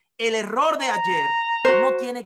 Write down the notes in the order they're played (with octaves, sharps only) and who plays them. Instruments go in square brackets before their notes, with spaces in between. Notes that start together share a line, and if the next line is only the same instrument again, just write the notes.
[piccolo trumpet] A#5
[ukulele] F#4 C5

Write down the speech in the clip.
El error de ayer no tiene